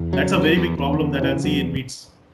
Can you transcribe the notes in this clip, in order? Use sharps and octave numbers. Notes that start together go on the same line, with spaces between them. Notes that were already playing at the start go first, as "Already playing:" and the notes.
Already playing: E2
C#3 F#3
E2 F#3
E2
E2
D3
E2
C#3 E3
E2 F#3